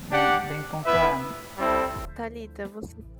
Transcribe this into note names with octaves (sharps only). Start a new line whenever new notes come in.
D4 G4 D5 F#5
B3 E4 B4 E5
G3 C4 E4 A4